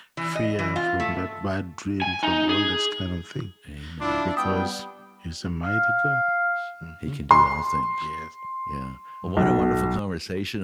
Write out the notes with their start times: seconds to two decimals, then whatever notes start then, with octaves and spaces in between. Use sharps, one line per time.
0.17 E3
0.35 D#5
0.59 E3
0.76 F4
1.00 A3
2.02 G#5
2.23 D#4
2.49 G#4
4.01 D4 E4 F4 C6 D6
4.37 G3 B3 G5 D#6
5.65 F5
7.31 C6
9.37 B1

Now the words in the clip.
fear, from that bad dream, from all this kind of thing. Amen. Because he's a mighty God. he can do all things. Yes. yeah. Well what a wonderful conversation.